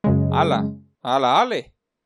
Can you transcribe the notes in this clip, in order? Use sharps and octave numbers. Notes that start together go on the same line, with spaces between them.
F#2 C#3 G#3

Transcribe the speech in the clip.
ala, ala, ale,